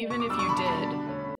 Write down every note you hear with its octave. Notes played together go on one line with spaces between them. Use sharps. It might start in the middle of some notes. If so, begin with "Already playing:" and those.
B2 C#6
D6
G3 D4 E6
C#6
B2 B5
A5
G3 D4 B5
D3
A3 C#4